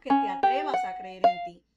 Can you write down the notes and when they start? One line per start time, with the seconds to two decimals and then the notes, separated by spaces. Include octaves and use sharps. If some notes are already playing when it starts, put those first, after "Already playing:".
0.10 C#4
0.43 G4
0.74 F#5
1.24 F5